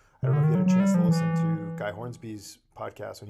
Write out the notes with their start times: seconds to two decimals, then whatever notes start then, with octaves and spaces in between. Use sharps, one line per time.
0.23 C3
0.33 D3
0.44 D#3
0.55 F#3
0.66 F#3
0.80 G3
0.94 F3
1.09 E3